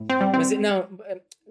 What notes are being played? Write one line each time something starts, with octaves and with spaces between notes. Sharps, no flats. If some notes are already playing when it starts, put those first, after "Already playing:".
Already playing: A2
C4
G3
C4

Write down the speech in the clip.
Mas não,